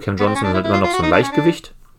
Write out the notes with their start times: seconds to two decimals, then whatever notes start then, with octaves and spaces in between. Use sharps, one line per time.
0.20 B3
0.26 C4
0.35 C#4
0.44 D4
0.54 E4
0.64 E4
0.73 F4
0.84 F4
0.93 F#4
1.02 D#4
1.13 D4
1.23 C#4
1.32 D4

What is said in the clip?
Cam Johnson ist halt immer noch so ein Leichtgewicht.